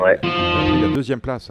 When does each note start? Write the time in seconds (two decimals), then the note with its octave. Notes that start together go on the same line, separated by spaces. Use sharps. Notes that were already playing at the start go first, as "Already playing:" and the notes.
0.23 F3 F4
0.39 F2
0.55 D#3
0.70 D#3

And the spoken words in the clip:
Ouais. Vous avez pris la deuxième place.